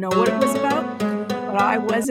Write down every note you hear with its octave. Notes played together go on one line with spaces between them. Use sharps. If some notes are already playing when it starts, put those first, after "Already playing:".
F#3
A3
C#4
C#4
B3
G#3
B3
B3
G#3